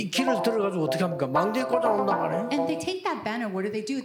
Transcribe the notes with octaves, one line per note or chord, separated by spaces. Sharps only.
F3 F4
C4 E4
F3
F3
C3
F3
F3 D4 F4
C3
E4
C3 D4
C4
E3 A#3 D4
E3
E3